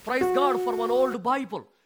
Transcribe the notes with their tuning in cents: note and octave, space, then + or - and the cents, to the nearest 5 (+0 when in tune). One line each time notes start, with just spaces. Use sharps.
F#4 -20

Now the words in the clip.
Praise God for one old Bible.